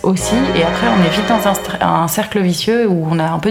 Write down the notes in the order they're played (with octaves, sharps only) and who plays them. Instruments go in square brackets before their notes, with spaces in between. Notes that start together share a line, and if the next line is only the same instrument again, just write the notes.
[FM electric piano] A#1 [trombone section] G#2 [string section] F#3 D#5